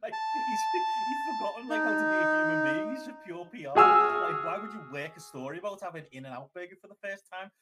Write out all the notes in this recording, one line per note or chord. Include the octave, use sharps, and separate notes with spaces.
A5
D#4
F#4 G#4 G#5 E6 F6